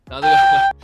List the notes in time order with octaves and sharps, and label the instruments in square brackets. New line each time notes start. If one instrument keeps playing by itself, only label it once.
[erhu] G5